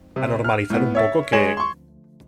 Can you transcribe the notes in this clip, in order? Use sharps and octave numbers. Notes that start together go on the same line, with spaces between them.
C3
F6
A2 B3
C#5 E5 A6
G#3 G#4 C#5 G#6 E7 F#7
C6 C#6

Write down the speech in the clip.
a normalizar un poco que